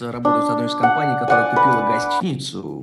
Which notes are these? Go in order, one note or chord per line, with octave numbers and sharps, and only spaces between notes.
D4
F#5
D5 F#5 G#5
B4